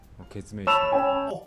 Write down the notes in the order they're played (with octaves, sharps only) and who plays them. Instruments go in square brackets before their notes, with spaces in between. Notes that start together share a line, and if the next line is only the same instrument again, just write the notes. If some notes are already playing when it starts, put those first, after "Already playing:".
[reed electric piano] C#5 A5 B5 [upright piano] E6 E7 F7
[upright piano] C#4 G5 G#5